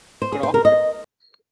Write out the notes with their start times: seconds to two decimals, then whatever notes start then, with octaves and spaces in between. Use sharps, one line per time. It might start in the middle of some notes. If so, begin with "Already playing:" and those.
0.22 C5
0.32 G#4
0.43 C5
0.54 A#4
0.65 D#5